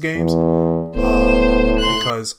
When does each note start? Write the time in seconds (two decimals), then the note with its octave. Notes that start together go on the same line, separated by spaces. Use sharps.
0.16 E2
0.96 D1 A2 B3 C5
1.79 C6 F#6